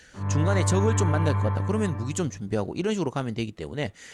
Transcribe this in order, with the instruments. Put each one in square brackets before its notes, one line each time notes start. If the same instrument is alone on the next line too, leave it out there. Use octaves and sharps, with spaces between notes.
[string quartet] G2 D3